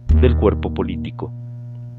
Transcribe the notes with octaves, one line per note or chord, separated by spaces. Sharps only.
D#2 A#3